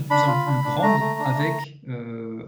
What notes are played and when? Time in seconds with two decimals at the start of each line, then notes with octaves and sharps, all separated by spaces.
0.10 D4 B5
0.28 F4
0.46 D4
0.64 D4
0.83 A3 A#5
1.00 A3
1.19 D4
1.36 A3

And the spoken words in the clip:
plus en plus grande euh,